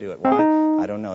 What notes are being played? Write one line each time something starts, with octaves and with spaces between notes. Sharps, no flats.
C4
G#4
D#4